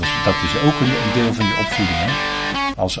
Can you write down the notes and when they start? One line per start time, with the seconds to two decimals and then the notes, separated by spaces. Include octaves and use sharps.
0.03 D3
0.85 A#3 D4
1.41 E4
1.73 B3 F5
2.09 D3 G3
2.55 C#4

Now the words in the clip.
is, dat is ook een, deel van je opvoeding. Hè? Als,